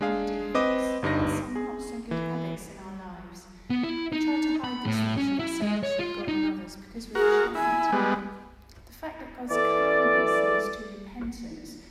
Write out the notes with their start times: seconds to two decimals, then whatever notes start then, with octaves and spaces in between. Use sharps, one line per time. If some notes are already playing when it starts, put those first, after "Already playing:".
0.01 G#3 D4 G#4 F5
0.54 C4 B4 D#5 D6 D#6
1.02 G1 G2 D#4 A#6
1.55 G#4
2.11 E3
3.70 B3
3.83 E4
4.13 D#4
4.64 B5
4.87 A2
5.18 C#4
5.39 E4
5.62 G#3
5.83 C#5
5.99 F4
6.28 D#4
7.15 F#4 G#4 A#4
7.55 E4 G#5
7.92 G3 G#3 B3
9.49 E3 A4 D5